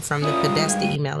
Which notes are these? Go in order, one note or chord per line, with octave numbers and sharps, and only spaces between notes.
C#4 E4 F4 A#4 D5 D#6
G2 G#3
F5 G5 G#6
D#7